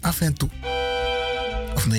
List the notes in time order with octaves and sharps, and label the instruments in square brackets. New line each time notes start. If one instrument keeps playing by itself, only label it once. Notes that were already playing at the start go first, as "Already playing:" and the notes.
[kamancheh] B4 E5 [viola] G5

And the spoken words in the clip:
af en toe. Of nou